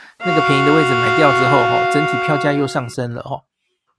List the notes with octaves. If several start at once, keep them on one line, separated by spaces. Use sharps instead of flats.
F#4 F5